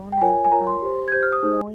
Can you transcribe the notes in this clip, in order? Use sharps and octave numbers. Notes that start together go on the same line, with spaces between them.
G5
F4 A#4 C#5 G#5
G#5
F4 A#4 C#5 A#5
C6
G4 C5
G#6
G4 C5 G6
F6
D#6
D#4 G#4 C5